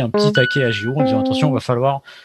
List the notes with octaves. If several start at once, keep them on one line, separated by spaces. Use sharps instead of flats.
G#3
F#6
C4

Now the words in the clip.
un petit taquet à Giroud en disant attention, il va falloir